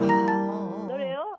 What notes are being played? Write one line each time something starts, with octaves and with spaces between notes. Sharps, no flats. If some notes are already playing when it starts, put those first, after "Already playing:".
Already playing: E3 G3 A#3
A#5 A#6
A5 A6